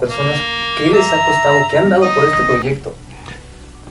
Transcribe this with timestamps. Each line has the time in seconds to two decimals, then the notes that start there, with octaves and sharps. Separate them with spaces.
0.09 A#3
0.94 E5 A#5
2.02 D#4 D#5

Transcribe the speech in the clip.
personas, ¿qué les ha costado? ¿Qué han dado por este proyecto?